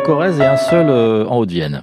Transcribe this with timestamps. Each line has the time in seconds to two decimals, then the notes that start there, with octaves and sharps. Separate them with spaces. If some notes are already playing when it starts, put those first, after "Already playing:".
Already playing: C#3 C#5 D5
0.40 E5
0.68 E5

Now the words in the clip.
Corrèze et un seul euh, en Haute-Vienne.